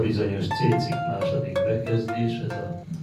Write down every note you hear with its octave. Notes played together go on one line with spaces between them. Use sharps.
A5
F4
F5
C#5
C#5
E5
F4
F3